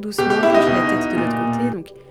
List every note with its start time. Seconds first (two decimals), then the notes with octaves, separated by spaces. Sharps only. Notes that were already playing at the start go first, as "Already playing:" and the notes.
0.18 B2 G4
0.30 G4
0.43 E4
0.54 D#4
0.67 B2
1.17 A#2